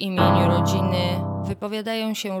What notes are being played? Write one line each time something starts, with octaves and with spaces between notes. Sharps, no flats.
G2 C3 E3 G#3